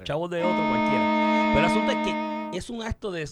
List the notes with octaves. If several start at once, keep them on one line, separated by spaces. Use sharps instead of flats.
A3 D#4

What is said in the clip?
los chavos de otro cualquiera. Pero el asunto es que es un acto de...